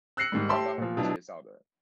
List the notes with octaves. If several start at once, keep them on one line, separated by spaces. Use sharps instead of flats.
E6 F#6 A#6 C7 C#7 F#7
G#2 D#3 G3
G4 C5 E5 G5 A5 C6
A#2 F3
B2 F#3 D4 E4